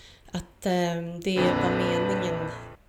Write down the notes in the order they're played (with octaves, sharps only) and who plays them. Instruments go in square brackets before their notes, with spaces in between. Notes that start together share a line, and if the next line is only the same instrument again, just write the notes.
[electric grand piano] A#1 F2 D3 [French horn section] B4